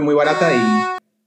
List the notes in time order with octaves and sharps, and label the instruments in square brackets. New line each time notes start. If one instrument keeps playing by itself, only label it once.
[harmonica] F#4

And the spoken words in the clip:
muy barata y,